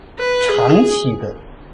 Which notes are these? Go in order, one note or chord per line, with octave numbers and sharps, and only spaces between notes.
B4
G#4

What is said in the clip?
长期的